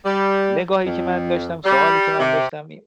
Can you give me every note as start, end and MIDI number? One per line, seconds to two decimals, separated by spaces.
0.05 0.54 55
0.86 1.50 41
1.65 2.19 55
2.19 2.45 48